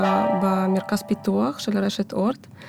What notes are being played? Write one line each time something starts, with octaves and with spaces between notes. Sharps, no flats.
D5 E5 G5 G#5 A#5 B5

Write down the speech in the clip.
במרכז פיתוח של רשת אורט.